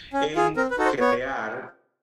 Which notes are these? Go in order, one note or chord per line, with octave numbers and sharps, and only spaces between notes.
C#4
F4 G#4
C4 A#4
B4
D#4 F#4 A4
C5
B3 C#5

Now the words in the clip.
en crear